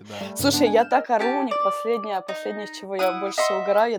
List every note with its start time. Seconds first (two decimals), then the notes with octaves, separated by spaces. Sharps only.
0.21 G3 A3
0.39 G2 C#3 E3 G3
0.53 G#3 B3 D4 F#5
0.67 G#5
0.79 F6 G6 E7
0.91 A#4 D#5 E6 F6
1.19 C#4 G4 A5
1.51 D5
2.28 D#4
2.99 E4 F#5 D#6
3.37 D#5 E5 F#5 C6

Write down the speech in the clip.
кстати, да. Слушай, я так ору у них, последнее, последнее, с чего я больше всего угораю, я